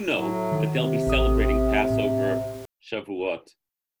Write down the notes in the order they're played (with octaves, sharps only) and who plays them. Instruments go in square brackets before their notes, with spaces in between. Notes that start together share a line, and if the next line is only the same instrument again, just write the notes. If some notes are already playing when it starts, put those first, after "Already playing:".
[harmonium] A2 F#3
[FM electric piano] D#3
[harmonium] C3 [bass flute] C4
[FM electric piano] A1 D#6
A2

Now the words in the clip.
know that they'll be celebrating Passover, Shavuot,